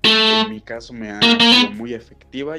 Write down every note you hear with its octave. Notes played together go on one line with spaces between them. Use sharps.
A3
A#3
A#3
B3